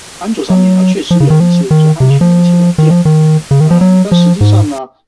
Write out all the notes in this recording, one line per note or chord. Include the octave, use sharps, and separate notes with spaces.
F#3
F3
C#3
D#3
F3
D#3
C3
C#3
F3
D#3
F3
D#3
C#3
D#3
F3
F#3
F3
G#2